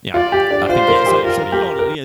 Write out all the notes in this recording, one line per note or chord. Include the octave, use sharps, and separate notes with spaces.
F4 D5
G4
D4
F4 C5
A#4
G4
F4 A#4
G4
A#4